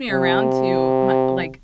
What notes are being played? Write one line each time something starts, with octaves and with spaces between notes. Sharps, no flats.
C3